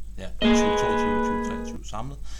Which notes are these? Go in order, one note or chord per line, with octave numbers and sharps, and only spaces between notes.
G#3 A#3 G#4 B4 D#5